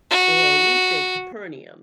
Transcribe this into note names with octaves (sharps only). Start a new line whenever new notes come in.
F#4